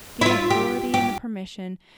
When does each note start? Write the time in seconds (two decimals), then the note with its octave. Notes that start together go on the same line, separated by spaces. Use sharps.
0.21 E4
0.26 F4
0.50 G4
0.94 G4